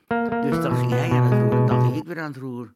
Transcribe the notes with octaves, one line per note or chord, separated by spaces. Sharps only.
A#3
A#3
E3
B2
B3
B2
G#3
B2
B2